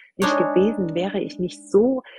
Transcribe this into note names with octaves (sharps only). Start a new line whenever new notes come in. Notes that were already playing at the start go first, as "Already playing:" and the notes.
G#3 D4 D#4 C#5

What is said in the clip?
nicht gewesen, wäre ich nicht so